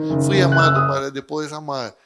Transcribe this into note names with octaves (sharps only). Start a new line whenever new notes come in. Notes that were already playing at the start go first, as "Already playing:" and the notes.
Already playing: D#3
F#1
F#1
F#6
F#2 E6
D#6